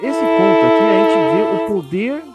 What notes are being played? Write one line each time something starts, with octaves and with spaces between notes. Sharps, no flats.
E4 A4